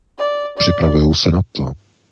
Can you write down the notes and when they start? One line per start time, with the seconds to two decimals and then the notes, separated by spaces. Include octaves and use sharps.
0.18 D5
0.57 D5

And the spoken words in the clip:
Připravují se na to.